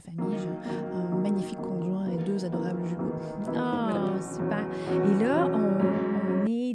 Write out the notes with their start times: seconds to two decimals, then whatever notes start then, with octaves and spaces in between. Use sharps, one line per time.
0.18 D#3 F#3 A#3
0.65 D#3 F#3 A#3
1.12 D#3 F#3 A#3
1.59 D#3 F#3 A#3
2.06 E2 D#3 A#3 E4 B4
2.52 E2 D#3 A#3 E4 B4
2.99 E2 D#3 A#3 E4 B4
3.46 E2 D#3 A#3 E4 B4
3.93 E2 B2 F#3 C#4 F#4
4.40 E2 B2 F#3 C#4 F#4
4.86 E2 B2 F#3 C#4 F#4
5.33 E2 B2 F#3 C#4 F#4
5.80 G#2 F#3 C#4
6.27 F#3 C#4